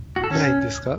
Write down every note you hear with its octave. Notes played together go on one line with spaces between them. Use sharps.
F#4
A4
C#4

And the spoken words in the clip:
ないんですか？